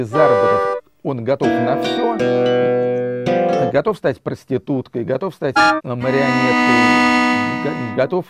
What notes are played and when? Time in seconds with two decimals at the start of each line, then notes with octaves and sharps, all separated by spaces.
0.13 G4 B4 D5
1.42 B2 A#3 D4 E4
1.84 F#4 G5 A#5 D6
2.19 B2 G3
2.46 B5
3.26 F3 G3 B3
3.49 C#4 A4
5.56 D#4 G#5 D6 F6 A6
6.04 B3 D#4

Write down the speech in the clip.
заработков он готов на все, готов стать проституткой, готов стать э, марионеткой, готов